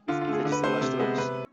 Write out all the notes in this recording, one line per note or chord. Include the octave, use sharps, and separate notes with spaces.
D3 F4
F4
A3
G#4
D3
B4
A3 C5
C3
G#3 B3
C3 B4